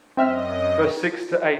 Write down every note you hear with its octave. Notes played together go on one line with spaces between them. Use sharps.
F#2 C4 D#5 E5 F6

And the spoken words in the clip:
verse 6 to 8.